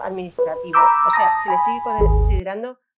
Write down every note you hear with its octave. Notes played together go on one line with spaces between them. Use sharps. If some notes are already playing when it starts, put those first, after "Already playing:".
B4
A#5 B5 D6 E6 G6
A5 D#6 A#6
G#5 B5
G#1 D#2 G#4